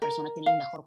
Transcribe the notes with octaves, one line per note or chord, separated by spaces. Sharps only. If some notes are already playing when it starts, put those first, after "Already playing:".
A#4
F5